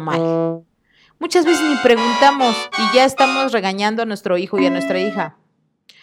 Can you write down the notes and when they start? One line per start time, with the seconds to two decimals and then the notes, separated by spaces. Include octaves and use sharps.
0.12 E3
1.46 G#4 C5 F5 F#5
1.96 G3 G#3 A#3 C#4 D5 B5
2.40 B3 F#4 A4 D5
2.73 G#3 G4 F#5 G5 C#6
3.18 D4 F#4 F5 D#6
4.58 C#4 E5